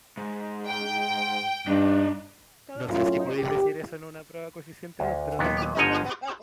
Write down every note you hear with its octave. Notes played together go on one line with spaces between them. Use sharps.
G#2
G5
G2 D4 D#4
F#2 A2 C#4 F4
G4
D2
D#2 A#2 F#3 B3
G1 G#2 F3 C#5 D#5